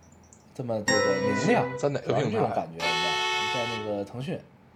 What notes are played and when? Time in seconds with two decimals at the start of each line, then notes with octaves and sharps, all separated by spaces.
0.88 C3 C4 B4 A#5
2.79 F#4 A4